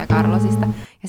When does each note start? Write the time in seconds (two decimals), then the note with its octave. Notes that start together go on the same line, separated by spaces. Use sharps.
0.10 A2 G#3 A3